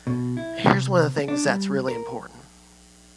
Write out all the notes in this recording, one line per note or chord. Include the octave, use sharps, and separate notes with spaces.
B2
E4
C3
D4
G3
A#4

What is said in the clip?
Here's one of the things that's really important